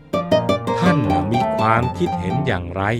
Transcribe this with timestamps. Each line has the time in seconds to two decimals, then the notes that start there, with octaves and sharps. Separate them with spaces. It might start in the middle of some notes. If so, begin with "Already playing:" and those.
0.13 F3 D5
0.31 A#2 D#5
0.49 A#2 D5
0.67 A#3 C5
0.86 D3 D5
1.04 D#2
1.10 G5
1.21 D#2
1.34 G5
1.40 A3
1.58 C3 A5
1.76 F2
1.82 A5
1.94 F2
2.06 G5
2.12 F3
2.30 C3 G5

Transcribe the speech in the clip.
ท่านนะมีความคิดเห็นอย่างไร